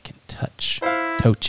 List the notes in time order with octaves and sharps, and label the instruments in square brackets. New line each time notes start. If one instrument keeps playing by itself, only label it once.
[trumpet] E4 [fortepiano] C5 F5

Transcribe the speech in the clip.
can touch, touch